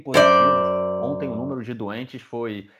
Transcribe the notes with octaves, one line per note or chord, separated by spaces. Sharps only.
F#2 C5 D5